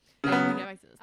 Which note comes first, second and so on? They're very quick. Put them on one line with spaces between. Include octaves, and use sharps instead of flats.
C#3 F#3 B3